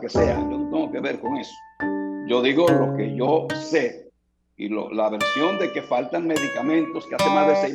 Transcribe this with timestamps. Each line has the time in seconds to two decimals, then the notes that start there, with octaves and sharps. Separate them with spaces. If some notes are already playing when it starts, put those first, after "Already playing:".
0.14 F1 D2 G#4 D5
0.36 D4
1.25 A5
1.80 G3 D4 A6
2.67 C#3
3.50 D#4
5.20 D5
6.36 C#5
7.19 G3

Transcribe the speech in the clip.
que sea. Yo no tengo que ver con eso. Yo digo lo que yo sé. Y la versión de que faltan medicamentos, que hace más de seis